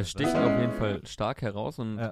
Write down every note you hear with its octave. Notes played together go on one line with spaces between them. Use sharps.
B3 E4
G#3 C#4
G#3 C#4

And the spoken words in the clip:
Es sticht weißt du? auf jeden Fall stark heraus und Ja.